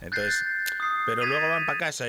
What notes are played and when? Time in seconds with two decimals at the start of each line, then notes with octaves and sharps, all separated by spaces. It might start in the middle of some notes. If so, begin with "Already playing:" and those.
0.12 F#6 G6 A6 C7
0.80 D#6 C7
1.21 G#6 A6 B6 D#7 F7